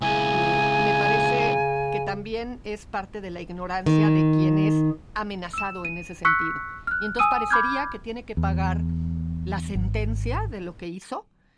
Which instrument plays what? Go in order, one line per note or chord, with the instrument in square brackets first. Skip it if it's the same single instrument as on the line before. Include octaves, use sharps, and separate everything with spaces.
[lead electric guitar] C#2 E4 [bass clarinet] C#3 [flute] G#5
[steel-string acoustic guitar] D#3
[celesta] E6 E7
D#7
C#6 E6 F#6 B6 C#7
F6 F#6
G#5 D#6 E6 D#7
B5 D6 F6 G6 G#6
[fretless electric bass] E2
G#1